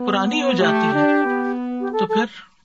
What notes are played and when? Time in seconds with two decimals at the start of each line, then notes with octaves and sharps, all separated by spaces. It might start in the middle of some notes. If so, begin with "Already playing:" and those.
Already playing: B3
0.58 A3 G4
0.93 D4
1.25 B3
1.80 G4
1.92 A4
2.09 A4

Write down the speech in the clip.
پرانی ہو جاتی ہے، تو پھر